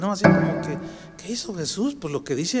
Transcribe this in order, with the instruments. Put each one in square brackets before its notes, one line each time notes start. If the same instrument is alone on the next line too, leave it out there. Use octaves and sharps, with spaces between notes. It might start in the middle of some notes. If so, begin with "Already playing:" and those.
[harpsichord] E3 F#3 C#4 D4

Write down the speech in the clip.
¿no? Así como que, ¿qué hizo Jesús? Pues lo que dice